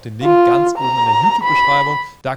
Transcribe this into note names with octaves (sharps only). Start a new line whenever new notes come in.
F4
A#5
B5